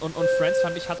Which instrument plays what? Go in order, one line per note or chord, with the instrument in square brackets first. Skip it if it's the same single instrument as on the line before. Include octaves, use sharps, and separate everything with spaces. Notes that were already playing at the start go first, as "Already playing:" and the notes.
[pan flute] C5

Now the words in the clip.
und, und Friends fand ich, hat